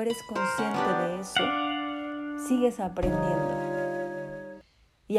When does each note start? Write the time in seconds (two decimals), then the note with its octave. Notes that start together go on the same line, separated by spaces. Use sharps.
0.10 B5
0.35 A#4 C5
0.58 C#4 F#5
0.74 B3 D4 G4
1.37 D4 D5 F5 F#5
3.03 D3 G3 D#4 F4 C#5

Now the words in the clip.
eres consciente de eso, sigues aprendiendo. y